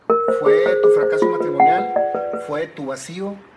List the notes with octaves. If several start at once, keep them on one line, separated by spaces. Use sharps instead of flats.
A#4
C5
G#4
C5
G#4
C5
F4
B4
F#5
B4
D5
B4
B4